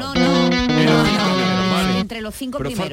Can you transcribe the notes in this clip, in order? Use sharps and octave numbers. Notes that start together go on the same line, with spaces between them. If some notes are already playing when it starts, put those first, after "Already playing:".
F3 B3
C#4
B3
B3
D#3 B3
A#3
G#3
G#3
F#3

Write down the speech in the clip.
no, no, no. En No, los cinco no, en primeros, prin- vale. Entre los cinco Pero primeros.